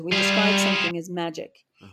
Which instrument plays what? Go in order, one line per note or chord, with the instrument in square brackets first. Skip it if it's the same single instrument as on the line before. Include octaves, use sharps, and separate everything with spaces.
[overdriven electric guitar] G3 [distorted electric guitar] F4 G#4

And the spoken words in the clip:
We'll describe something as magic,